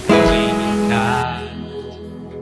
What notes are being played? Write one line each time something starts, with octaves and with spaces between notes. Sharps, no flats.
G#3 E4 G#4 B4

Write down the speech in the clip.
kau inginkan.